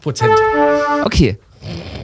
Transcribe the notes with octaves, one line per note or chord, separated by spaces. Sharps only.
A4
D4